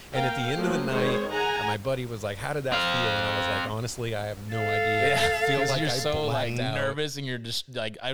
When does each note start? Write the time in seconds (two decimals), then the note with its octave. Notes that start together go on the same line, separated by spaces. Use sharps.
0.11 A#3 A#4 F5 G5
0.57 F3 F#3 A3 A#3 C4
0.89 D#3 G#3 C4 C5 C#5
1.32 G#4 F#5 G#5 A#5
2.72 C4 F5
4.53 A4 F5